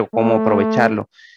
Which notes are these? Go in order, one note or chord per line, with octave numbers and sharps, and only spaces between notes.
A3